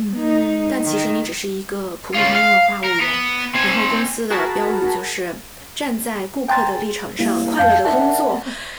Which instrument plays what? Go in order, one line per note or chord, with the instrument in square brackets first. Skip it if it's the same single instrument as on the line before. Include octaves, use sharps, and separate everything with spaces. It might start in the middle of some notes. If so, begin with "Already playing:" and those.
[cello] D#4
D#3
[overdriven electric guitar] C#4 F4
F5
A#4
B3
C4 G#5
[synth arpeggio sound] F#4 G#4 A#4 A5 B5
[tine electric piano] G5 G#5 A#5 C6 A6
G#4
G3 A#3 E4
F2 F5 A5 G6
A#4 D5 E5 F#5 A5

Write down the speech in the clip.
嗯，但其实你只是一个普普通通的话务员，然后公司的标语就是站在顾客的立场上， 快乐的工作，